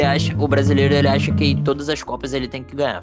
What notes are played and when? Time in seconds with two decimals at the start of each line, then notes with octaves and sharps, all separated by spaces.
0.02 G#2 E3
0.18 G#2
0.35 G#2
0.50 G#2
0.66 G2 F#3
0.82 D3
0.88 F#3
0.98 G2
1.08 G#3
1.14 D3
1.30 F#2 G#3
1.46 D3